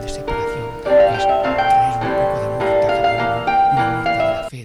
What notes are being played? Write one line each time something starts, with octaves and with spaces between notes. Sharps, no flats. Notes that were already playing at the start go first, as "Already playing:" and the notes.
Already playing: D3 G3
E3 A#3 A#4
A2 G3 C4 D5
F5
G5
E5
A#2 A3 C4 F5
G5
A2 E3 G3 C4
A2 G3 A#3
F5
F5
E3 A#3
G5
E3 A#3
F5
E5